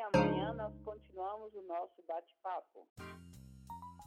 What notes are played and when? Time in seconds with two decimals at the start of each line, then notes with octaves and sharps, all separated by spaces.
0.14 C#2 C#3 F3 D4 D#4 C5